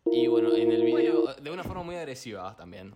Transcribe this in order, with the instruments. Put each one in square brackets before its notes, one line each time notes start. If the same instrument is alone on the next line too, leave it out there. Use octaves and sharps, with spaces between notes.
[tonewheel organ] E4 F4 A#4